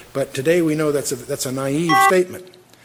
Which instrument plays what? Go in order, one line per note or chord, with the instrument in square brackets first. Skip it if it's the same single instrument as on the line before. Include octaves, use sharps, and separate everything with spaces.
[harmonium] G4 [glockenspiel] C#6 B6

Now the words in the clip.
But today we know that's a, that's a naive statement.